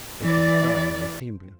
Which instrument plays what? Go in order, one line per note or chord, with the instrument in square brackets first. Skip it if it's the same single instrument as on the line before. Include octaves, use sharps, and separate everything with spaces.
[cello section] E3 D5